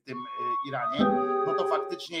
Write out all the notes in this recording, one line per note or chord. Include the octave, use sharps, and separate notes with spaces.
C#6
E5 D#6
G#3 B3 G4 G#4 C#5 G5 D#6